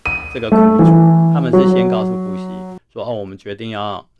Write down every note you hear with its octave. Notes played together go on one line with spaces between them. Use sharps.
D#7
A3
E3
F#3